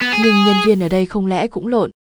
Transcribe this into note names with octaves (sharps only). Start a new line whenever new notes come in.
B3
G#4
G#4